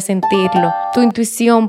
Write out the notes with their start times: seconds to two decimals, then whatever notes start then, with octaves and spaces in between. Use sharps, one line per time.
0.23 A5
0.34 D5
0.45 F5
0.56 G5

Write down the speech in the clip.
sentirlo, tu intuición